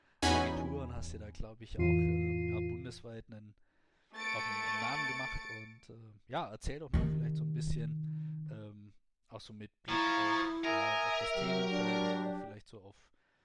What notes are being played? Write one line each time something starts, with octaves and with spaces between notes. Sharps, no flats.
E2 C#4 D#4 F#4 G#5 B5
F2 A2 E3 F4 C7 D#7
A3 A6 C#7 D7
C3 D#3
F3 E4 A#5 C#6 G#6 A6
A#4 E5 G#5 A#5 D#6
F#3 G4
D4